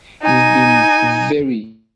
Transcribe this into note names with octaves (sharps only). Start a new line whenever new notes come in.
D#4 G#5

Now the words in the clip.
We've been very